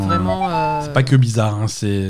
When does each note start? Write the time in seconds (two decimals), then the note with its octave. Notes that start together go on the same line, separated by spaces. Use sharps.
0.09 E6
0.28 E5
0.41 G5
0.53 A5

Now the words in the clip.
Vraiment. euh, C'est pas que bizarre, hein, c'est.